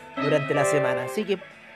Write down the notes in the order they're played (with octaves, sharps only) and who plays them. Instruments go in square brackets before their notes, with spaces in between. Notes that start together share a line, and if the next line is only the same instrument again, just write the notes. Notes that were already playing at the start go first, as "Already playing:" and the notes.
[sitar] C4 D#5 [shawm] E5
[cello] G4 C5 [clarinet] D5